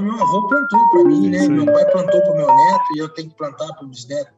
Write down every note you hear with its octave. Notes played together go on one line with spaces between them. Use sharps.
B5
F6
A#5
F4
D4
D4
D5
C#5
D5
A#5
B5